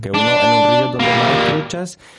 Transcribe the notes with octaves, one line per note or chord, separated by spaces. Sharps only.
D4
G3 A#3